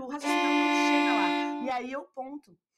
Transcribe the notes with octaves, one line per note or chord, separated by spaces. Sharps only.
D4 F4